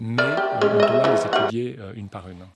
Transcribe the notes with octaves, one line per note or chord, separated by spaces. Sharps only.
A#4 D5 E5
G4
G#3 C#4
D#5 E5
E3 F3
G3 F#5